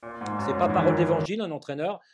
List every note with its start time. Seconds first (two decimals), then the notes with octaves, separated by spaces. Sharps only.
0.03 A#2
0.21 G#2
0.39 F#2
0.57 G#2
0.69 E3
0.75 D#3